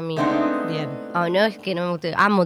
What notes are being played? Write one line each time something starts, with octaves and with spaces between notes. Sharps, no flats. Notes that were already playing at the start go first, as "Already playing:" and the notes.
G#3 A3 B3 C4 D4 D#4